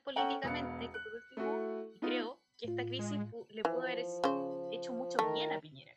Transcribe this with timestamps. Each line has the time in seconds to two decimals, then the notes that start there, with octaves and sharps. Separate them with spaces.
0.16 C#4 A4 F#5 G5 A#5
0.43 E1 B2 B4 F5 C#7
0.94 F#6
1.37 A3 E4 F#4
2.02 B3 D#4 F4
2.64 A2 F4
2.99 G#3
3.65 E3 F3
4.24 C#3 C5
5.19 D#3 A3 A#4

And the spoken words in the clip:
políticamente que por último, y creo que esta crisis pu- le pudo haber hecho mucho bien a Piñera,